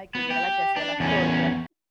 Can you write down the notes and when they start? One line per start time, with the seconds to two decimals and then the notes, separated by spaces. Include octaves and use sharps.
0.15 B3
0.31 G4
0.77 D4
1.00 E2 C#4